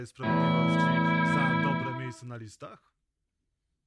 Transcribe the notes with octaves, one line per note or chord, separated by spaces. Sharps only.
E2 A2 E4